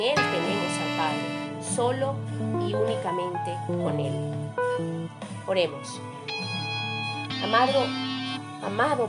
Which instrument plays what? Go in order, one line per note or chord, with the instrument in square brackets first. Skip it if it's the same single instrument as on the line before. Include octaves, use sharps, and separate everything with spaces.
[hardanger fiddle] D4 E5 [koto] G#4 A5
[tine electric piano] A3
F4
C5
B5
G#5
F3
D3
B4
E3
[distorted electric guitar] G#5
C4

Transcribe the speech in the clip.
Él tenemos al Padre, solo y únicamente con Él. Oremos. Amado, amado